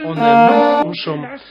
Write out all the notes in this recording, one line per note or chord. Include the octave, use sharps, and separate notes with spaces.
A#3
D4